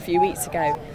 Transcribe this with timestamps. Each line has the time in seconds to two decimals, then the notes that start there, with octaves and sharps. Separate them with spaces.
0.14 G#5
0.57 A5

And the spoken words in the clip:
few weeks ago,